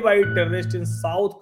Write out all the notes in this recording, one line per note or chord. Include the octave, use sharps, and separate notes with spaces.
A2 F#6